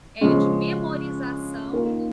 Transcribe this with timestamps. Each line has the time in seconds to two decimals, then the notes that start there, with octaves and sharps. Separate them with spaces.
0.21 C#3 F3 G#3 C#4
1.73 D#3 A#3 F4